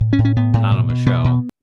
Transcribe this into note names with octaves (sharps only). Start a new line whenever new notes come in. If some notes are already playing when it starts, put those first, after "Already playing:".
A2
C#4
A2
C#4
A2 B3
A2
B2
B2
B2 B3
B2